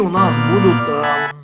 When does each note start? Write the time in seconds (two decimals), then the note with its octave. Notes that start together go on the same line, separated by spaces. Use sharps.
0.17 A#2 B3 D5 F6
1.03 A4 E5 F#5 G#5 B5